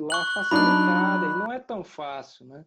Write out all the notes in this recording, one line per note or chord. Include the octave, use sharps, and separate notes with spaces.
C#6 F#6 F#7
F#3 D4 D#4 B5 F#6